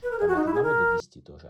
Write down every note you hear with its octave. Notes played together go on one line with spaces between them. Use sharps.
B4
A#4
G#4
F#4
D#4
E4
G#4
A#4